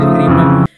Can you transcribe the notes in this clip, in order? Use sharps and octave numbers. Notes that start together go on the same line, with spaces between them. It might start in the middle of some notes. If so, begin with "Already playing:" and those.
Already playing: C#3 F3 A3 D#4 F4
F2 C#3 E3